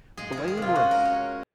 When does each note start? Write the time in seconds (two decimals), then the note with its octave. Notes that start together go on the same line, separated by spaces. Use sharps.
0.17 G#3 G#4
0.32 D#3 G#4
0.48 G#4
0.57 C3 F4
0.75 C#4 F#4
0.91 G#3 A#4
1.05 C#5
1.14 C#4